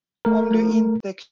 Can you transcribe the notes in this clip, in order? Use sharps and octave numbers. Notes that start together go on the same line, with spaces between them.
A3 A#4